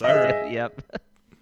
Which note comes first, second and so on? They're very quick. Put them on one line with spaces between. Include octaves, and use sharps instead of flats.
D#5 E5 G#4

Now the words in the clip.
All Still- Yep.